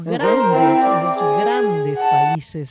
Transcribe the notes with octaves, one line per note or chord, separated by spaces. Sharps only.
A#4 C5
C4 E4
D5
G#4
F#5 A5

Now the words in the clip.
grandes, los grandes países